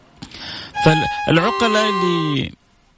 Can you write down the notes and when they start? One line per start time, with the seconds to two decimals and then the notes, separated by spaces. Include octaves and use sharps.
0.75 G#5
1.38 G4 C6